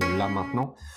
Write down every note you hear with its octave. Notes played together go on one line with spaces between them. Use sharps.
C#4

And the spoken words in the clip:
là maintenant.